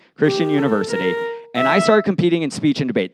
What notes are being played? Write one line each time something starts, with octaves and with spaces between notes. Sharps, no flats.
G4
A4
A#4
E5